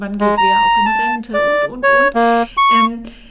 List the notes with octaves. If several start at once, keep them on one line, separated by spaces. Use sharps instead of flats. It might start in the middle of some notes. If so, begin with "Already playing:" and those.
G#3
A#5
A5
D5
C#5
A#3
C#6